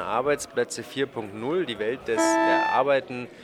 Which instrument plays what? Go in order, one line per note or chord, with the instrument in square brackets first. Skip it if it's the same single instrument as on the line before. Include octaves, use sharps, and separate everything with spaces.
[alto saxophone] E4 [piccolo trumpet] A5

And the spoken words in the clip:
Arbeitsplätze 4.0, die Welt des, der Arbeiten,